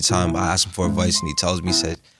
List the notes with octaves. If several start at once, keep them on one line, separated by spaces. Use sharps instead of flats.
A#2
E3
E6
G#2
C6
E2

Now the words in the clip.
time I ask him for advice, and he tells me, he said,